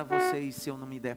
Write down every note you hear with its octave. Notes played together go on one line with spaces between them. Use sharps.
F#4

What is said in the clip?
a vocês se eu não me der